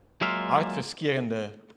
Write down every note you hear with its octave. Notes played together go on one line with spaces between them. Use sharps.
F#3 G#3 A#3 F4 E5 F5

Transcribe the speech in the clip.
hartverskeurende